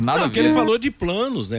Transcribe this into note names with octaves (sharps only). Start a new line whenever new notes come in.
D#4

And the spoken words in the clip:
Nada não, porque ele falou de planos, né?